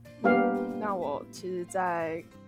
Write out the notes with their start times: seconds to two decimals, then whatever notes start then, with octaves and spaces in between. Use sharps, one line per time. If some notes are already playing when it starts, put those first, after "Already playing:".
0.24 G3 A#3 B3 D4 G4 F5